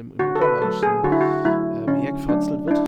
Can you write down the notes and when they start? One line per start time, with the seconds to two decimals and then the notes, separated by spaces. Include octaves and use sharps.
0.19 D3 F#4
0.35 A4
0.42 B4
0.62 F#3 A3 A4
0.83 G#4
1.03 D3 F#4
1.12 E4
1.21 F#4
1.45 F#3 A3 E4
1.87 D3 C#4
2.29 F#3 A3 D4
2.68 E4
2.71 D4